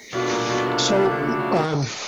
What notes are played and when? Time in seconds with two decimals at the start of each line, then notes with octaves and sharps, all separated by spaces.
0.12 B2 G3 A#3 D4 F4 A4
0.31 A#2
0.49 B2
0.67 C3
1.11 D3
1.20 C#3 F3 A3 D4 F#4 A4
1.39 C#3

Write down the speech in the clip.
So um,